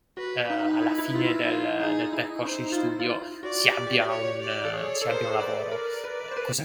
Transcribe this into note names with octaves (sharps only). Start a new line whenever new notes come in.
F#4 B4
D#4 B4
E4
E4
F4
F4
D#4 G#4
E4
D#4 C5
F4
E4
F4
F4
F#4 D5
G4
G4
C#5
D5
A4
G#4 C#5
A4
A#4 C5
B4 D5
A#4 D5
B4
C5
B4